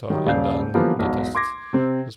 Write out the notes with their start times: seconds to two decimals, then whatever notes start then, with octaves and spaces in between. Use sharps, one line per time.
0.10 D#3 F#3 G3
0.26 D#1 C#3 D5 F5 G6
0.74 D3 E3 F3 G3 A#3 B3
0.99 B1 E2 G#2
1.35 C6 D6 G#6 A#6
1.73 C3 C4